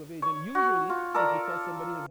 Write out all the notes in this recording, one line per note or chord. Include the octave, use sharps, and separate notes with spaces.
C#5
F#4
F4
A4 A#4 D5 A#5